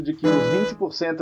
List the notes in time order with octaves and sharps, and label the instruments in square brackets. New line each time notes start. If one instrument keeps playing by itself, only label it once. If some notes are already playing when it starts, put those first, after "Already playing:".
[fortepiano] E3 G#3 D4 [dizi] B4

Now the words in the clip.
de que os 20%